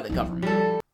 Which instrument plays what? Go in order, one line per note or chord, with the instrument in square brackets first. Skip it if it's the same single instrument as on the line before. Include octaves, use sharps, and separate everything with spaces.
[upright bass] F3 E4
[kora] G3 A4